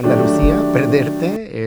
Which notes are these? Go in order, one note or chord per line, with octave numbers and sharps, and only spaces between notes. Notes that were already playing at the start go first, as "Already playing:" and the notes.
D#3 F#3 A3 D4 G4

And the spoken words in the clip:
Andalucía, perderte,